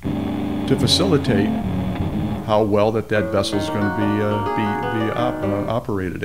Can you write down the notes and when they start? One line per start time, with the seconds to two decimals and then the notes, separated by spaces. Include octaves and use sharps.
0.05 D2 G2 C3
0.80 F#2 D3 C#4
1.26 D#1 A3 C4
1.62 D#1 F#2
1.99 F2 G#2 C3 D#3
2.12 D#1 D2 G#2 G#3
3.15 A2
3.52 D#3
3.68 A#3
3.81 F#4
4.01 D4
4.31 A#3
4.46 G#4
4.66 F#4
4.83 B3
5.00 D5
5.18 D#3
5.43 G3